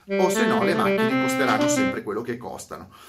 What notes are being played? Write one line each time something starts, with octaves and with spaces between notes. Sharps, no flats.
G3
A3
G3
A3
G3
A3
C4
D4
C4